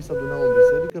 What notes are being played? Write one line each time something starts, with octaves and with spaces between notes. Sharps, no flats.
B4